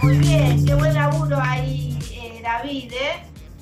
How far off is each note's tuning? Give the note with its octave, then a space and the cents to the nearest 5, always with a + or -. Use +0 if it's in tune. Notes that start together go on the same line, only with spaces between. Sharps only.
D3 -25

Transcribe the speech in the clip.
Muy bien, qué buen laburo ahí, eh, David, ¿eh?